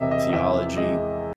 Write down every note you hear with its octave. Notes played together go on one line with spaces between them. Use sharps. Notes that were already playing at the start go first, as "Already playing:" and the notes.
Already playing: E1 C3 D#5 E5
D#5
D#5
E2 E5
G#3 D#5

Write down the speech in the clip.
theology,